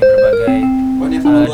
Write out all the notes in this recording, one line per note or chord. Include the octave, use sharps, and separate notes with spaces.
C5
C5
A#4
C4
C4
D4